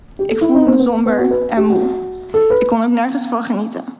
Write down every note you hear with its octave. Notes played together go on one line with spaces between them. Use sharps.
G4
A4
E4
D#4
C4
B3
B3
F#4
B4
G4
F#4
A4
B4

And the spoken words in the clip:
Ik voelde me somber en moe. Ik kon ook nergens van genieten.